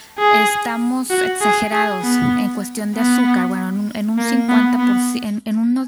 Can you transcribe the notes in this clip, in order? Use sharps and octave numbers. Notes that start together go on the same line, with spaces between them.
G#4
F#4
G#4
G#4
B3
B3
A#3
B3
B3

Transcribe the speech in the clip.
estamos exagerados en cuestión de azúcar, bueno, en un, en un 50%, en, en unos